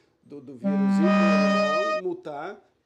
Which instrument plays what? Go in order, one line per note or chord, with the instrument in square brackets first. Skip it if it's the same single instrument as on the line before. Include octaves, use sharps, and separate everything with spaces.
[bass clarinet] G3
[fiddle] D#5